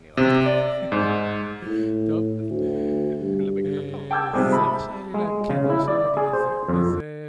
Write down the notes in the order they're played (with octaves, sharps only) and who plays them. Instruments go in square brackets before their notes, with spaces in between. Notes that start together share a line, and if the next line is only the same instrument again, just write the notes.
[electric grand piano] C3
D5
G#2
[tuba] A2
D2
G2
[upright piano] G5 A5 D6 E6 G6 G#6
G#2 C3 F3 G3 G#3
A5 B5
[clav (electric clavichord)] G#3
C#3
E4
D5
G#4
C5
F2